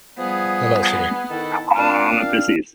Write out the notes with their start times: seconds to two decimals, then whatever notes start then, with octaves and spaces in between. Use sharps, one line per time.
0.18 F3 G3 B3 G#4
1.29 D#3 E4 A4
1.75 A#2 C4 D4 F5